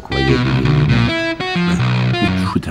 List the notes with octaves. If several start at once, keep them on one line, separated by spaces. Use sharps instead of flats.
G4
B2
C2
D2
A#2
E4
F#4
F3
B1
F4
F#2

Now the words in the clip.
croyais du Guilvinec. Mais je foutais